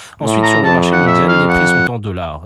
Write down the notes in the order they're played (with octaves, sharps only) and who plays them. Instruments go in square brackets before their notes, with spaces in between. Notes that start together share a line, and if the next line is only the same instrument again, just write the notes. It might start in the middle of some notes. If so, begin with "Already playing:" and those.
[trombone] A2
[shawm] A#5
[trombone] F2 [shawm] A5
[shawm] F#5
E5
F5
F#5